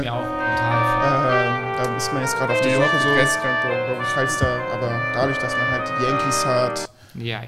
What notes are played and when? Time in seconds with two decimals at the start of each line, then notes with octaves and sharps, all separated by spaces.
0.10 A#2 F#3 C4 D#4
0.40 C5
0.70 D5
1.00 D#5
1.29 G2 D3 G3 G4
1.60 G4
2.19 A#4
2.48 D#3 A3 D#4 C5
2.79 D5
3.39 D5
3.68 F#2 D#3 F#3 C5
3.98 D5
4.57 C5
4.88 D3 F#3 C4 D#4 D5
5.47 D5
5.76 D#5
6.06 D#3 G3 A#3 D4